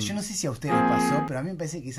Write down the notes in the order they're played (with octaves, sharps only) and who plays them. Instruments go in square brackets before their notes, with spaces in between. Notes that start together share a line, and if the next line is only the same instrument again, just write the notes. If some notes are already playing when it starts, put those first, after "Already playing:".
[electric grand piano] F3 A#3 C4 [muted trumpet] G#4